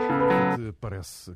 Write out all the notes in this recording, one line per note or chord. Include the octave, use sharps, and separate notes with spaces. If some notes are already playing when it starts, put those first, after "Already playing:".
Already playing: B3 A4
C#3
B4
F#3